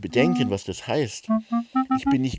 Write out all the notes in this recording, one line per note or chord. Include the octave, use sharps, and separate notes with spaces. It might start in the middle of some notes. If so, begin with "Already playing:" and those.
B3
A3
A#3
C4
C4
C#4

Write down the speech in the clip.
bedenken, was das heißt, ich bin nicht